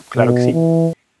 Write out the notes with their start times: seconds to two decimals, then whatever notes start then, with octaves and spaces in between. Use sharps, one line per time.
0.15 B2
0.53 E3